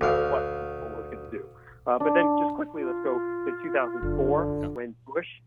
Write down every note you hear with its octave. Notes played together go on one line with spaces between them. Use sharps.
D2 F5
D4
F4
F#1 D3